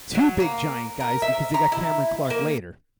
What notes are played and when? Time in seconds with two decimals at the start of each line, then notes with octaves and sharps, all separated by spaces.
0.15 F#3
0.40 A#3
1.00 A#4
1.22 E5
1.54 A#5
1.72 E4
2.30 A#3